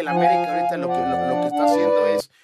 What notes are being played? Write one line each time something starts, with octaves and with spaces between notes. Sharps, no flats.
F3 G#5
F#5
F3 F5 G#5
F3
F3
F2 D5 F#5
F3
D4
D4 F#5
F5
G#2 B4 D5
G#2